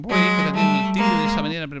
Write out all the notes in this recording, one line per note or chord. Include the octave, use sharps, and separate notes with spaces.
F#3 G#3
G3 A3
G#3 A#3